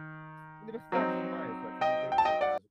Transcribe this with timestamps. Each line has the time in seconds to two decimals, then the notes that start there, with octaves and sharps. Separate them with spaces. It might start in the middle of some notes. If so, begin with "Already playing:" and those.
Already playing: D#3
0.92 F#3 C4 D#4
1.81 D#5 G5
2.12 G5
2.18 A5
2.25 D#5 G5
2.41 D5 F#5